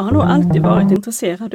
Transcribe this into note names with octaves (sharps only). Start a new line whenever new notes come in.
G2
F3
D#3
F3
G3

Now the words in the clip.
har nog alltid varit intresserad